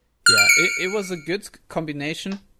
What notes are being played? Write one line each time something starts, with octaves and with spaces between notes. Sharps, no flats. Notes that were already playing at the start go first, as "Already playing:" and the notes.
F6
D7
C#7